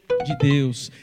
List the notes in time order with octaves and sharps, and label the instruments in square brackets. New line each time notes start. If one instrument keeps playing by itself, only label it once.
[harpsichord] B4
F#5
F5
A4
C6